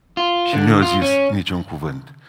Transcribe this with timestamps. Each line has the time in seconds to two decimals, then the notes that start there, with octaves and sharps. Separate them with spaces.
0.17 F4
0.53 D3
0.82 F4
1.02 C#4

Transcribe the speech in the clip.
și nu i-a zis niciun cuvânt.